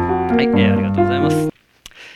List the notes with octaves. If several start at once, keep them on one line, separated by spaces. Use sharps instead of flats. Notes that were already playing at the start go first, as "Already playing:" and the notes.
Already playing: F2
F#4
A#3
G2
G2
F4
D#3